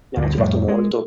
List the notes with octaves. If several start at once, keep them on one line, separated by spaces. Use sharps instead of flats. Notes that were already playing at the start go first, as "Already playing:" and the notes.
D2 G2
F2 A2 G3
G#3